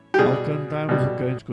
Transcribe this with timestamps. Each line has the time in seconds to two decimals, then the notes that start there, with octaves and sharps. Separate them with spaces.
0.14 G4
0.19 B2 G3 G#4
0.89 B2 G3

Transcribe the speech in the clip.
Ao cantarmos o cântico